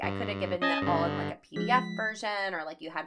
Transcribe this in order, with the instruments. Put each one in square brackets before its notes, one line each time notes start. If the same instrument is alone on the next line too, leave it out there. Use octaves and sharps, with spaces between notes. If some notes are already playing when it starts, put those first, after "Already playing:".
[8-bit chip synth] G2
[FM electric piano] C#4 D#6 A#6 [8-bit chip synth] D#5 G#5 A5
[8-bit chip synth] G2 D3
[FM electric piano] F3 G#3 [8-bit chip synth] B6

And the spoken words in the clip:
I could have given it all in like a PDF version or like you had